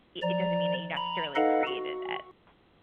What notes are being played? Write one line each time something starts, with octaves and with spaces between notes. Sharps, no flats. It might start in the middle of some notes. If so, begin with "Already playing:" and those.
F3 D5 A#5
A#5 B5
D#4 A4 B4 D#5 F5 F#5
F#4